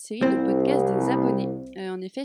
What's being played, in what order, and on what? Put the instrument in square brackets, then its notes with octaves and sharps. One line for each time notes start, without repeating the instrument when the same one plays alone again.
[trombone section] C2 [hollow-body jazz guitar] C4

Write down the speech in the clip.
série de podcasts des abonnés. Euh, en effet